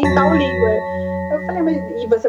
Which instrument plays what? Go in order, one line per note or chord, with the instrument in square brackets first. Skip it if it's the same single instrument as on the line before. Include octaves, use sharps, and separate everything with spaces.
[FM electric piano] F2 F#3 C#5 A5 A#6 B6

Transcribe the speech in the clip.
em tal língua. Eu falei, mas e você